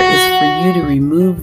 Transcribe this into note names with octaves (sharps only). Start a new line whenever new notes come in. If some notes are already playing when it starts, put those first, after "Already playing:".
Already playing: F#4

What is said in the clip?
is for you to remove